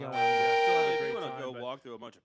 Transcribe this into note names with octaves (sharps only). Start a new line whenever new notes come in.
A#4 G5